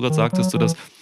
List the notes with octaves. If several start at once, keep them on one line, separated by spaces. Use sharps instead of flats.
D#3
F#3
E3